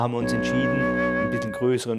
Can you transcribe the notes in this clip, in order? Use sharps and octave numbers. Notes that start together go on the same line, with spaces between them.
B1 C#5